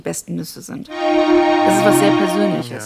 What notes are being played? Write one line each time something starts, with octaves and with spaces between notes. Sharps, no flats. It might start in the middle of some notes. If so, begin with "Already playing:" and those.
D#4 F4 D#5 G5 A#5 C#6